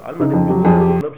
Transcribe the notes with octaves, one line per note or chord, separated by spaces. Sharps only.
C#3 D#4
F2
F#3 G4
F2 G#4
G4